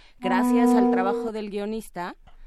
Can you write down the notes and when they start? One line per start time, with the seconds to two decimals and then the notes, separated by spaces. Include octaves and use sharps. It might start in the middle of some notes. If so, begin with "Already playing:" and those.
0.22 B3
0.49 A#4